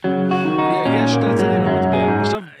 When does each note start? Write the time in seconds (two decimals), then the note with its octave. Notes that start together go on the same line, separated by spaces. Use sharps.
0.04 C#3 F#3
0.31 F#4
0.45 D#3
0.58 D#4
0.85 A#2 C#4
1.13 A#3
1.21 A#2
1.26 G#2
1.39 F#3
1.66 F#2 F#3
1.93 G#4
2.07 G#2